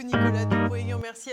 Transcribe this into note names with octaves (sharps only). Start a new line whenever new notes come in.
G#2 G3 A#3 D#4
G2 G3 A#3 D#4